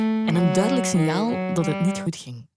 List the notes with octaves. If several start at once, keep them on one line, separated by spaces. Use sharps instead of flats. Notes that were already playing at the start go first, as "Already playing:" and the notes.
Already playing: A3
F#3
D#3
F#3
G3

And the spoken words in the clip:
en een duidelijk signaal dat het niet goed ging.